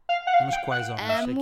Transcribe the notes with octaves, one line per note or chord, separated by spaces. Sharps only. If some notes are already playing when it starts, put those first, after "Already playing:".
F5
F#5
F5
G5
F#5
E5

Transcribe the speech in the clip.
mas quais homens Amo...